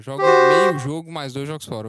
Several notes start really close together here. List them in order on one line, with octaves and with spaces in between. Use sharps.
G4 C5 F#4